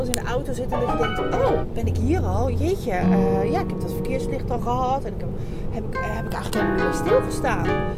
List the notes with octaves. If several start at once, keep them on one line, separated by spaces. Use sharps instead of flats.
B4 C#5 D5 F5 F#5 A5
D3 D#4 G5 G#5 D#6
F#5 E6 F#6 C#7 F#7
C#4 D#4 F#4 G4 B4
B3 A#4 C5 F5 F#5
D#4 F#4 G4 A#4 D5 G5
F2
D#3 F#3 A#3
C5
E3 F3 D#4 F#4
C#4 G#4 B4
C3 C#4 D#4 G#4
F#3 G#4 D5